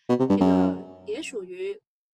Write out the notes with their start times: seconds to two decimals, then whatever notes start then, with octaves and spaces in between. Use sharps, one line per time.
0.09 B2
0.19 C3
0.29 G2
0.41 F#2